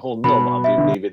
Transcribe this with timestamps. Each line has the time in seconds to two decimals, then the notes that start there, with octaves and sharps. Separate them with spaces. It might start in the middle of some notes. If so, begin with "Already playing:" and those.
0.24 B2 B3 B5
0.64 E5
0.78 D3